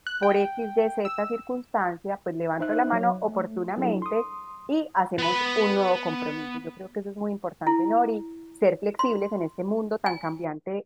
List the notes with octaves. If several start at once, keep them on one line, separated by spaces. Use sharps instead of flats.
F#6
G5
E6
D#4 C5 E5 F#6
F#3 F#4 C#5
A3
F#3 D4 E4 G#4 A4
C6 D#6
B3 B5
E4
C6
G#5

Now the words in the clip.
por X, Y, Z circunstancia, pues levanto la mano oportunamente y hacemos un nuevo compromiso. Yo creo que eso es muy importante, Nori, ser flexibles en este mundo tan cambiante,